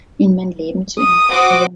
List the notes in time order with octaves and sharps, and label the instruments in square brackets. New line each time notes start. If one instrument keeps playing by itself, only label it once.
[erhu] D#6
[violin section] F#4 C5 D6